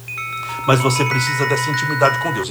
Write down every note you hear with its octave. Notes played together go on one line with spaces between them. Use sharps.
D#7
E6 C#7
E6
A#5
E6
B5 C#7
B5 D#7
C#7
F#6 B6
B5 A#6
B5 A#6
B5
F#6 A#6
F#6
B5 A#6
B5